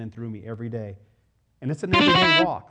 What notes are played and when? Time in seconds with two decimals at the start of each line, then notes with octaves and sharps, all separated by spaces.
1.94 F4
2.01 D4
2.08 C5
2.15 F#4
2.22 E4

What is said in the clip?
and through me every day. And it's an everyday walk.